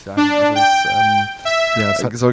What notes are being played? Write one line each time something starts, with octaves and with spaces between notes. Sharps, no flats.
D4
G5
E5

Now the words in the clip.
sagen. Also es, ähm, ja, es soll